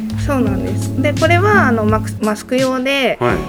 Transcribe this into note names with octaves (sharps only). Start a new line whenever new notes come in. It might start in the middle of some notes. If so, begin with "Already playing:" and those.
Already playing: A3
G#2
G#2 C4
G#2
G#2 C4
G#2
G#2 A3
G#2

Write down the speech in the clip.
そうなんです。で、これはあのマクマスク用で、なはい。